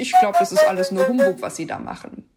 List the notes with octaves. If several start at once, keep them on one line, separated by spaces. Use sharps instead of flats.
F#5
F5
D#5
C#5
C5
C#5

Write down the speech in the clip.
Ich glaube, das ist alles nur Humbug, was sie da machen.